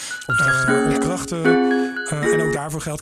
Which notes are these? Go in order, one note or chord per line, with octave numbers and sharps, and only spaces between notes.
F#6
F6
G#6
A#3 C#4 G#4 F#6
C4 F4 G#4 F#6
G#6
F#6
A#3 F4 G#4 A#6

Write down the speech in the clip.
Ontkrachten. eh, Eh, en ook daarvoor geldt.